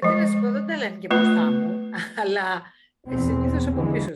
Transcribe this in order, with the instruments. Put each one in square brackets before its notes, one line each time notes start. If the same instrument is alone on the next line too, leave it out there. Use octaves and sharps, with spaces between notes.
[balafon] F3 G#3
A3 B3 F4 B4
[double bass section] E2 B2 C4
D3 E3 F3 G#3